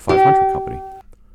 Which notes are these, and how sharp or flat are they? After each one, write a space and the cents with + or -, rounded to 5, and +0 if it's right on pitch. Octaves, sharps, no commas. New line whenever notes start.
G4 -30